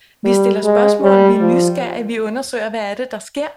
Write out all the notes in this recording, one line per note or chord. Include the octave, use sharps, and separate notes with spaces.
G3
G#3
G3
F3